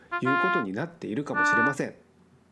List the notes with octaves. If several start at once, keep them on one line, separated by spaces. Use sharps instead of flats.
F4
F4
D4